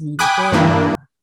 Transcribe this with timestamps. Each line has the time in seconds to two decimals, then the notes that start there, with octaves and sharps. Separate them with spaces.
0.19 G5 G#5 B5 D6 D#6 F#6
0.52 G2 E3 A#3 D4 E4